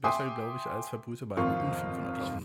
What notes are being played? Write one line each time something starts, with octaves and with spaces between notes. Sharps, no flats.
E5 G5 G#5 C6 D6 D#6
G#1 F2 F3 F4 A#4 C#6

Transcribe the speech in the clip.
besser, glaube ich, als verbrühte Beine und Ich 500.000.